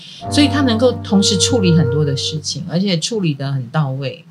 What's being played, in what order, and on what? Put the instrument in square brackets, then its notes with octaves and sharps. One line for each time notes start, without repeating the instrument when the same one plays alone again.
[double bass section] G2 A#3 [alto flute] F5
[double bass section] G2 [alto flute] A#4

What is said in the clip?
所以他能够同时处理很多的事情，而且处理的很到位。